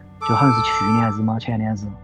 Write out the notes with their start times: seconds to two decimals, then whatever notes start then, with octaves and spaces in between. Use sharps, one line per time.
0.21 A4 D6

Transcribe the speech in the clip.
就好像是去年子嘛，前年子，